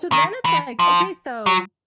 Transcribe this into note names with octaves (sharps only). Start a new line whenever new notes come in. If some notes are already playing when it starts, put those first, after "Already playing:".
D#3
E3
F3
F#3